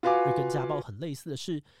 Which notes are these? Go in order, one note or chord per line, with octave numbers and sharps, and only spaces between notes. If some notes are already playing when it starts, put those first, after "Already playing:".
F4 F#4 B4 F5 G#5 D6